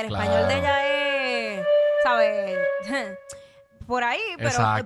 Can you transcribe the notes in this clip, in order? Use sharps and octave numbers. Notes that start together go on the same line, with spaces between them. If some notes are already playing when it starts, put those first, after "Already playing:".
D5
C#5
C#5
D5
C#5